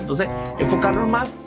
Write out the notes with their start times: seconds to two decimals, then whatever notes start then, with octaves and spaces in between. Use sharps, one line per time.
0.22 B2
0.57 C3 F3 D#4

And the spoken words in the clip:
Entonces, enfocarnos más